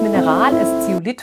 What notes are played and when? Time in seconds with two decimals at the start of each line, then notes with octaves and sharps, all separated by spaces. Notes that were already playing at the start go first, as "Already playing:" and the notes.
Already playing: A3 E4
0.15 C4
0.52 E4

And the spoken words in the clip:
Mineral ist Zeolit